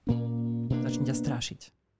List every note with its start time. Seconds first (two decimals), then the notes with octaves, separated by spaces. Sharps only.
0.07 A#2 A#3 C#4
0.70 B2 A#3 D4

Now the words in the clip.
začne ťa strašiť.